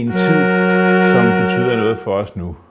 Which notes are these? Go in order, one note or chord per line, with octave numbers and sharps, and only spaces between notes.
F#3 F#4 A#4